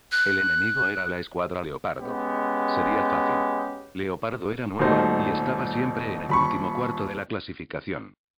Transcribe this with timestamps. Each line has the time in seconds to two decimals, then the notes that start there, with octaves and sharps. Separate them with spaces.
0.12 F#6
2.00 G#3 B3 C#4 G4
4.79 D#1 B2 G3 A3 D#4 C5
6.29 D#1 B5 C#6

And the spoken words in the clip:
El enemigo era la escuadra Leopardo. Sería fácil. Leopardo era nueva, y estaba siempre en el último cuarto de la clasificación.